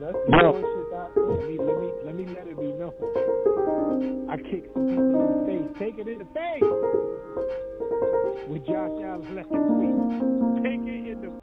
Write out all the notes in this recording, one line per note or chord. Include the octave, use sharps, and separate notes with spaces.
C5
A#4
G#4
A#4
G#4
A#4
C5
A#4
C5
C5
A#4
C5
A#4
G#4
G4
D#4
D4
C4
C4
C4
D#4
D4
G#4
C5
A#4
G#4
C5
A#4
A#4
C5
A#4
G4
D#4
D#4
D4
A#3
C4
A#3
C4
A#3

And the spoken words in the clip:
that's Yo. bullshit out Let me let me let me let it be known. I kicked some people in the face. Take it in the face with Josh Allen last week. Take it in the